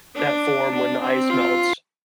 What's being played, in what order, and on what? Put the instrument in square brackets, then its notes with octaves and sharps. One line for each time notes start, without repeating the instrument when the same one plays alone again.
[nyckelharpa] D4
D4
C4
F4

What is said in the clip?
that form when the ice melts